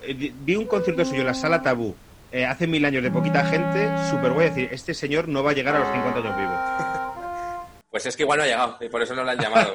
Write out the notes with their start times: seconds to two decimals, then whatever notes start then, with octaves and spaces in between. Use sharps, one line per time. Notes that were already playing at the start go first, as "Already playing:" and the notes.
0.65 B4
0.94 C4
3.06 E3 G3 C#4
5.69 G#3 C#4 D#4 F#4 G#4 A4
6.24 C4 A#4
7.16 F4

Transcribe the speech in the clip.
Eh, Vi un concierto suyo en la sala Tabú eh, hace mil años de poquita gente. Súper a decir, este señor no va a llegar a los 50 años vivo. Pues es que igual no ha llegado y por eso no lo han llamado.